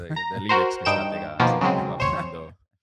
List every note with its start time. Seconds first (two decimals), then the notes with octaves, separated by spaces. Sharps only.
0.16 A#5
0.49 F#4 A#4 C5
0.85 G2 D#4 G5 D7 E7
1.40 B2 D#3 F3 A#3 B3
1.61 C#3 F#3 G#3 C4
2.00 C5 C#5